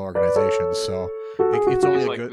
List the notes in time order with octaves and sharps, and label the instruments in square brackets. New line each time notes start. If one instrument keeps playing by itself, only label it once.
[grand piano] B4 D5
A4 C#5
F#4 A4
G#4
F#4
F#4
G#4